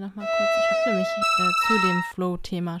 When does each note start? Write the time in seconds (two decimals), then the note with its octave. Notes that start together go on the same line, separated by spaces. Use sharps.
0.25 E5
1.21 E6
1.62 A#5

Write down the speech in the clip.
noch mal kurz. Ich habe nämlich äh, zu dem Flow-Thema